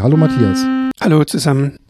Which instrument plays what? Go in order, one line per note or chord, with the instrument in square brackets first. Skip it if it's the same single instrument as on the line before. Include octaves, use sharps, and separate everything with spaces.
[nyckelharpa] C4